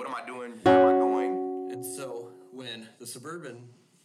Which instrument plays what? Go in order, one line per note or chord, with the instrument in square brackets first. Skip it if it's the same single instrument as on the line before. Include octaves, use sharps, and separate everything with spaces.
[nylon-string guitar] C#4 F#4